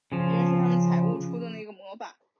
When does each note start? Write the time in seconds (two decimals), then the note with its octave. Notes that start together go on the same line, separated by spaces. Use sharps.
0.12 C#3 F3